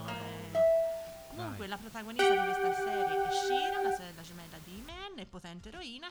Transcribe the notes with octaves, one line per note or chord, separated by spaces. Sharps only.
A#3
E5
G4 F#5 G5